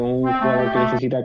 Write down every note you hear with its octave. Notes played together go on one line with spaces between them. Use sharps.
C4
A3
G4
A3